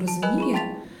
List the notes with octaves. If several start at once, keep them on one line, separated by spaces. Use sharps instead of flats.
A5
A#4 B4 D#5 G#5 B5 F#6
G#4 B5 C#6
G5 A5 C6 A6 B6 F7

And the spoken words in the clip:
розуміє.